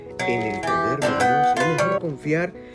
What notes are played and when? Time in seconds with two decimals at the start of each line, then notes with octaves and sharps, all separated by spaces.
0.19 F#3
0.63 E3 G4
1.02 D3 G3 B3 C4
1.20 B3 F#5 G5
1.57 F4 B4
1.78 G3 C#5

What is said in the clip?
en el poder de Dios. Es mejor confiar